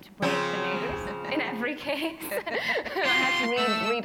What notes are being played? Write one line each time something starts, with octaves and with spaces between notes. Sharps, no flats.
C#3 F3 C4
F4 G4 C6
A3 E6